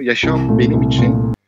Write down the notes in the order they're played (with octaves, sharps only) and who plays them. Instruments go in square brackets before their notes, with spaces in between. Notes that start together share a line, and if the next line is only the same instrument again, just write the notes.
[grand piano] C2
A#2 A3
C2
A#2 A3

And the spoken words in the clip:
Yaşam benim için